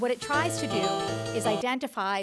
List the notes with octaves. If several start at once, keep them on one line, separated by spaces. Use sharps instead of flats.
A4
A2 A#4
A4
E3 G3
G4
A4
A2 A#4
A#4
E3 G3